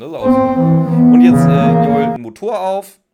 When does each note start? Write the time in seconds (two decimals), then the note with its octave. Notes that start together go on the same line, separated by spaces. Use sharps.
0.23 C4
0.60 E3
0.89 B3
1.31 C#3 E3
1.60 A#3